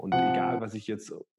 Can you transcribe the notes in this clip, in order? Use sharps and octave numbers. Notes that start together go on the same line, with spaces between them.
C3 F3 F#5